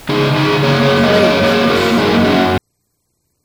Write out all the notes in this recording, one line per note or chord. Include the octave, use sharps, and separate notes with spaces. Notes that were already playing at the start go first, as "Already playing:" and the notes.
C#3 D#4 G#4
C#3 D#4 G#4
A#3 G#4 C#5
G#4 C#5
F#2
A#4 D#5
A#3
G#4 C#5
A#3 G#4 C#5
A#3 F#4 A#4
F#2 D#4 G#4
F#3 C#4 F#4